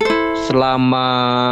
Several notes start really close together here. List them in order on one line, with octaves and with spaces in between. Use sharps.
A4 C5 E4